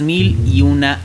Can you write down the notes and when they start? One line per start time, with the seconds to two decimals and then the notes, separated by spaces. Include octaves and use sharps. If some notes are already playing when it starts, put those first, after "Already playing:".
0.19 A2
0.28 E2
0.38 A#2
0.47 F2